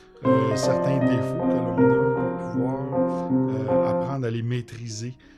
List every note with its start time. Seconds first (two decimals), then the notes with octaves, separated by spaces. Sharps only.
0.25 C3 C5
0.51 D#5
0.63 F3 C4 D5
1.01 C3 D#5
1.39 F3 C4
1.77 C3 A#4
2.16 F3 C4
2.54 C3
2.92 F3 C4
3.30 C3
3.68 F3 C4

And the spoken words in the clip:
euh, certains défauts que l'on a pour pouvoir euh, apprendre à les maîtriser